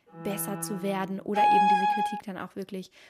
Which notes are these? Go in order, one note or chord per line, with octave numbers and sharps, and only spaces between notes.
E3
G#5